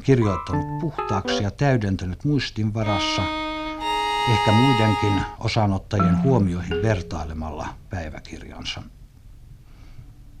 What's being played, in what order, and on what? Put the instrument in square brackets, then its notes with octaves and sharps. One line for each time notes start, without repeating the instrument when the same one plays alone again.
[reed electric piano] B5 C6 D6 E6
D3 A5
F#4 G#4 G#5 A5 D#6 E6
B3 G4 B4 C#5 F5
[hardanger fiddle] D#4
G#4 A#5
[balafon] F3
G#4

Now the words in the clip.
kirjoittanut puhtaaksi ja täydentänyt muistin varassa, ehkä muidenkin osanottajien huomioihin vertailemalla päiväkirjansa.